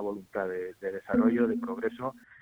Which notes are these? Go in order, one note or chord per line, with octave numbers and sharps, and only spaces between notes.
A#3 B3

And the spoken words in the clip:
voluntad de, desarrollo, de progreso,